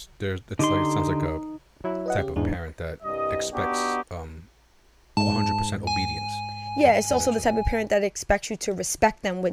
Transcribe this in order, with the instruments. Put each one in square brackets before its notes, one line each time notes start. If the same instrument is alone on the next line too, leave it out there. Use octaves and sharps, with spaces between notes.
[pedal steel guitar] D3 G4 C6 [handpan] D#4
[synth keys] F#3 E4
[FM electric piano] B4 D#5 F#5
[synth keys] C#3 [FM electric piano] G4
[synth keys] A1 E2 G#2 [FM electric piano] D4
[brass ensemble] C2 G2 D#5
B3 D4 D#4 F#4 G4
[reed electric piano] G#2 [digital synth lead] A5
[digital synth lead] G#5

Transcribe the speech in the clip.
they're it's like it sounds like a type of parent that expects um, hundred percent obedience. Yeah, Yeah, it's also the type of parent that expects you to respect them with